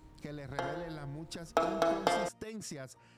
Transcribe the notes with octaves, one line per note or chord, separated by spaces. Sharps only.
F3
E3
E3
F3